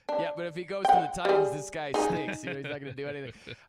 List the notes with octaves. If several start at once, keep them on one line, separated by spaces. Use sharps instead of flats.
D4
F#5 G5
G3 G#4
D#4 G#4